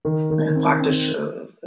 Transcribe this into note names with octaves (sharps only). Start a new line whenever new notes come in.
D#3
D#3
C4
C4